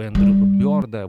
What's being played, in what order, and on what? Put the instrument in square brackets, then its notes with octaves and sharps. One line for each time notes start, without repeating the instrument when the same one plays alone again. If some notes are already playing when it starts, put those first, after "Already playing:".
[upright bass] G3